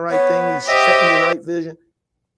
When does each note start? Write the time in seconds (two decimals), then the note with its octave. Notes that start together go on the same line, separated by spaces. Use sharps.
0.10 B3 C#5
0.68 G4 C5 D#5 E5 D#6